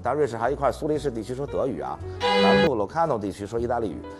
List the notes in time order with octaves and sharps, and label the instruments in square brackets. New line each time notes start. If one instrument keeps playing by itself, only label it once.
[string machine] G3 [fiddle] G#4 B4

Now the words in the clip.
但瑞士还有一块苏黎世地区说德语啊，南部 Locarno 地区说意大利语，